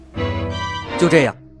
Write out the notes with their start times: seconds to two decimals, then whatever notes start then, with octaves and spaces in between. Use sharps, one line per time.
0.14 E2 G2 B3 E4 B4 C#5
0.51 B5 D6 G6
0.87 B3 C4 D4 E4 F4 A#4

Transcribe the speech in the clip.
就这样，